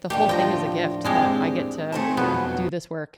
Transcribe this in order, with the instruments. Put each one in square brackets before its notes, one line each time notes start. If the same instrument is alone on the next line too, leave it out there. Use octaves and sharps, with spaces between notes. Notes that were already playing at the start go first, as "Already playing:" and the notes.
[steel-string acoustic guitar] D#2 A2 D4 [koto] G4
[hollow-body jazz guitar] F3 [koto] G5 A#5
[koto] F3 G#3 G4 [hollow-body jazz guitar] C4
[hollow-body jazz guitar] D#3 C4 A5 [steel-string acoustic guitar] A3 G#4 E5
[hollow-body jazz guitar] F2 F#3 [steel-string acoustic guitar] B2 [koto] B3